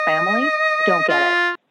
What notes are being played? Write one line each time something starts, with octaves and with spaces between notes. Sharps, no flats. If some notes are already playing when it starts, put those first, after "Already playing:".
Already playing: D#5
F4